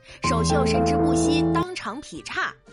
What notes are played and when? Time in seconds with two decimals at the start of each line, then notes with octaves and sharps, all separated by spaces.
0.24 E2 C6
0.50 A3 G5
0.74 E3 F5
0.99 E3
1.24 E3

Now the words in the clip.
首秀甚至不惜当场劈叉，